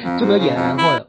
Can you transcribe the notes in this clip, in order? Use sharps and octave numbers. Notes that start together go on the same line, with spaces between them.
F2
G#2
C#3
F2
E4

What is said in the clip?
就没有演然后了。